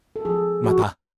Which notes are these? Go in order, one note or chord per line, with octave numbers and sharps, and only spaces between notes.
A4
F3 G#4
F3 F#4